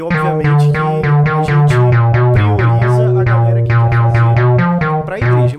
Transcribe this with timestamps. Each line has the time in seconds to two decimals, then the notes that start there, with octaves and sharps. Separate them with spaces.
0.10 F3
0.14 D#3
0.44 D3
0.74 D#3
1.03 D3
1.26 D#3
1.48 D3
1.70 B2
1.92 A#2
2.14 B2
2.36 G#2
2.59 A#2
2.82 B2
3.26 A#2
3.70 A#2
3.92 A#2
4.14 A#2
4.36 B2
4.58 F3
4.81 D#3
5.21 A#2
5.25 B2